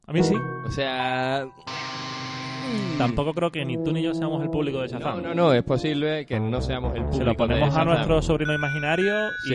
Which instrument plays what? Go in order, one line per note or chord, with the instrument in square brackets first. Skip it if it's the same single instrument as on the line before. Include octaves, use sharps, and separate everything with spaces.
[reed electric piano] E3 G#3 D#4 F#4 A#4 B4
C3 C#6 G6
G5 B5
[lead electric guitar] C3 D#3
[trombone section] E3 F3
C2 F2 A#2
G#1 A#2 F3 F#3 C#4 F4
E2 G2 D#3 G3 D4 F4
[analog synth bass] A2
C2
C2
D2
C#2
C#3
D3
E1
[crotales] F#6
D7
G#6
D7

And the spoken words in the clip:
A mí sí. O sea... y- Tampoco creo que ni tú ni yo seamos el público de No, Shazam. no, no, es posible que no seamos el público Se lo ponemos de a nuestro sobrino imaginario Sí.